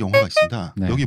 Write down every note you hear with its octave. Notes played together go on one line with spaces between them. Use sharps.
C#5
D#5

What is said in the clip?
영화가 있습니다. 네. 여기